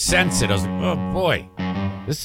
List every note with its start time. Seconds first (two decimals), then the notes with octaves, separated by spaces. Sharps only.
0.09 F2
0.23 F#2
1.59 F#2
1.75 G2